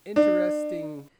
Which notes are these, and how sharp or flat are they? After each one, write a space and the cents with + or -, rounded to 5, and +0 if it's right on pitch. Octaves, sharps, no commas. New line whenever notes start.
D4 +35